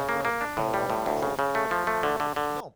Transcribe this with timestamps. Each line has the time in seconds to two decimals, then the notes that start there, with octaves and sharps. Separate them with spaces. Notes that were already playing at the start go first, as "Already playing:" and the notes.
Already playing: C#3
0.09 A#3
0.25 A#3
0.41 D4
0.57 A2
0.74 G3
0.90 A2
1.06 D2
1.23 C#3
1.39 C#3
1.55 A3
1.71 F3
1.87 A3
2.03 D3
2.20 D3
2.36 D3